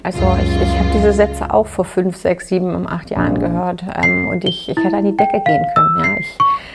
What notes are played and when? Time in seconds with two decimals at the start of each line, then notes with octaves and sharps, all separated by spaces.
0.15 C#2 F#2 F4
3.16 A#1
4.03 C7
4.46 G7
4.77 E4
5.19 G5
5.46 F5
5.76 E6
6.04 C7
6.40 C#6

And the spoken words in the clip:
Also ich, ich habe diese Sätze auch vor fünf, sechs, sieben, acht Jahren gehört ähm, und ich, ich hätte an die Decke gehen können. Ja, ich,